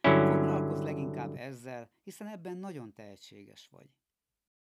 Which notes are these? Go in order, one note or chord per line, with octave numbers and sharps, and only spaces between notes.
G2 D3 F#3 C#4 E4